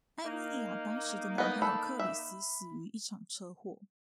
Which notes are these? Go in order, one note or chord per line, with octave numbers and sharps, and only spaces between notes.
A#3 D#4
B3 D#5
A4 B5
E5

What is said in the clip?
艾米莉亚当时的男朋友克里斯死于一场车祸。